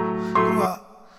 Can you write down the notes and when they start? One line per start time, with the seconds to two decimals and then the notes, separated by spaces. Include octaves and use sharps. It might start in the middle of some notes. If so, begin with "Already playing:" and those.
Already playing: A2 F#3 A3 A#5
0.35 A2 F#3 A3 C6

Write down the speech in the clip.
これは、